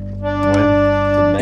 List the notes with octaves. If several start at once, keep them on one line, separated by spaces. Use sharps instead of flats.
D4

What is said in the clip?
Oi, tudo bem?